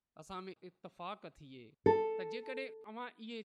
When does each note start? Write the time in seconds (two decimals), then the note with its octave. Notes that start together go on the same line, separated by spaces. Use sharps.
1.86 A4